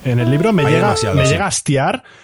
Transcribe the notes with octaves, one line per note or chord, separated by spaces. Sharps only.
E4
A4
D#5